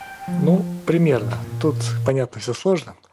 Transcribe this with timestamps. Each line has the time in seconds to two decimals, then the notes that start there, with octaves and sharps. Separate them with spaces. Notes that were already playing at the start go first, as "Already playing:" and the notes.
0.01 G5
0.28 F3
1.14 A#2
1.44 A#2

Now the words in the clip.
Ну, примерно. Тут, понятно, все сложно.